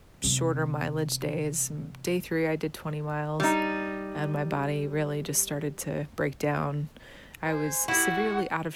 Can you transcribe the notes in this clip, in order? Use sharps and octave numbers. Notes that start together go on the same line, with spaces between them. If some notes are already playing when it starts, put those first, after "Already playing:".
E2 C3
G3 D#4
C5 G#5
G3 E4 F#4 G4 F#5